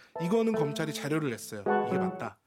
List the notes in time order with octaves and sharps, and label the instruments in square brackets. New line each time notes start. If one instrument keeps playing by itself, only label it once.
[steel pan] B4 E5 A5
[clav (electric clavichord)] A3
[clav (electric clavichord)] G#3 [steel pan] F#4 B4 F#5 A5 C#6
[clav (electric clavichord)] F#3